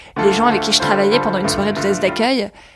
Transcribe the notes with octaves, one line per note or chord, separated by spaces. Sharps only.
D2 D3 A3 F4 A4
D2 D3 A3 F4 A4
D3 G3 F4 A4 C5
D3 G3 F4 A4 C5
G2 D3 A3 F4
G2 D3 A3 F4
G3 F4